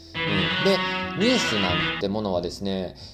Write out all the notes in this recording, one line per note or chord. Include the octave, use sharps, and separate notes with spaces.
E3
D#3
E3
F#3
E3
F#3
E3
D#3
E3
D#3
E3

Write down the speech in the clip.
うん、でニュースなんてものはですね